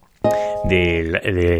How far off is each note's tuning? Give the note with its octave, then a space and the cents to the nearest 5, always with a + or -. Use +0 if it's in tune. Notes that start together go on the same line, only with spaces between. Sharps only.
G#4 +0 C5 +0 D#5 +0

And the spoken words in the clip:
de,